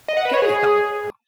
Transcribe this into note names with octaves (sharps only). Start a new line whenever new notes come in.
D#5
F#5
B4
C#5
G#4